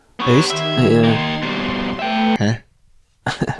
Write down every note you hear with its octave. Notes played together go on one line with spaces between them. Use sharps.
B3 G4 C#5 B5 C6
D#3 E5 G#6
A#3 D#4 C6
B2 G3
A3 B4 E5 G5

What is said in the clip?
Echt? Ja. Hä?